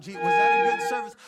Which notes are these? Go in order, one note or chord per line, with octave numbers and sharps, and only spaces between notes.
A#4 G#5